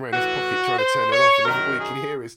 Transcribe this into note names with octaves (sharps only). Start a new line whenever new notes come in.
A2 E3 F#4
C5
C#5
F#2 D#3 F#3 A#4
G#4